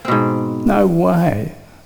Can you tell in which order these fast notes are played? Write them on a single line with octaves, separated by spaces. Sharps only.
C4 B2 G#2